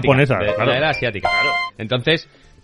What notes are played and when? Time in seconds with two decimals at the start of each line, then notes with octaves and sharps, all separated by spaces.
0.47 C5 D#5
0.93 D7
1.25 F5 C6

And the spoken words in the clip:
japonesa, de- claro. de la asiática. Claro. Entonces,